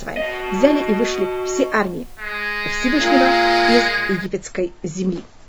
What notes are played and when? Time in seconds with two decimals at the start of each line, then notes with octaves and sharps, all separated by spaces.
0.17 F#4 D#5
2.19 G#3
3.00 A#2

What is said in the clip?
взяли и вышли все армии Всевышнего из египетской земли.